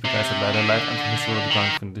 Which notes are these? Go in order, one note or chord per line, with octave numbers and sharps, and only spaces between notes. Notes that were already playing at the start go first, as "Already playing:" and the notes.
C3
D3
D#3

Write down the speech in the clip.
begeistert leider. Live einfach nicht so die Bank, finde